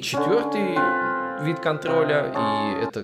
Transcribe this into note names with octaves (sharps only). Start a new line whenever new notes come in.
D3 C#4
C4 F4 B4
C3 D#5 F5
C#4 G#4 A5 C6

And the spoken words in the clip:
четвертый вид контроля, и это